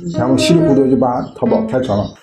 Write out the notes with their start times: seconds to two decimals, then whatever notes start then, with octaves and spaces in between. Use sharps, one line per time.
0.14 D#4
0.26 E4
0.37 D#4
0.48 E4
0.58 D#4
0.70 C4
1.46 A3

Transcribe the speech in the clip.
然后稀里糊涂就把淘宝开成了。